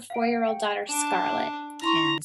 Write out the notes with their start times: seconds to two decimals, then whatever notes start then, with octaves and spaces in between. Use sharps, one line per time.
0.10 F5 F#5 D7
0.47 G5
0.89 D4 D7 E7
1.82 E4 A#5 C6 C#6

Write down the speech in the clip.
four year old daughter, Scarlett. And